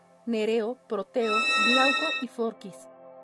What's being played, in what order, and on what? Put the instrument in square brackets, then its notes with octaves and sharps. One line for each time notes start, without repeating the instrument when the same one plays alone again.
[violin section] E6 A#6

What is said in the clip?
Nereo, Proteo, Glauco y Forquis.